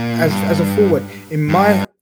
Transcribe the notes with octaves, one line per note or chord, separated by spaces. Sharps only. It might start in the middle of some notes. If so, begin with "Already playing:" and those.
Already playing: A#2
G2
G2